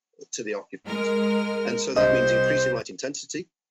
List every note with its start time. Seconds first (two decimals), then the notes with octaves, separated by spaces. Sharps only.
0.84 G#3 A#4 F6
1.96 C2 C5 D#5